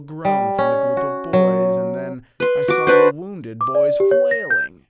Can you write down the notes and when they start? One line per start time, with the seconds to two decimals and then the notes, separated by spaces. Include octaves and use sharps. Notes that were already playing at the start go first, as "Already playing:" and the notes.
0.25 G3
0.58 C#4
0.97 F#4
1.33 F#3
2.40 B4 C6
2.68 F#4 D6
2.87 D4 B4 C5
3.61 D6
3.75 D5
4.00 G4
4.11 C#5
4.31 A#6
4.50 G6